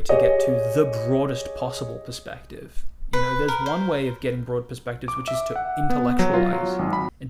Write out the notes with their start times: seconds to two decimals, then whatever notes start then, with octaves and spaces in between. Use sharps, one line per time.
0.09 G4 G#4 C#5 D#5
3.13 B4
3.48 A#4
3.66 C5
5.08 D6
5.28 E5
5.56 F#5
5.90 B3
6.19 F#3
6.33 F4
6.53 F#3
6.79 G#1
6.93 B5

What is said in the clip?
to get to the broadest possible perspective you know there's one way of getting broad perspectives which is to intellectualize and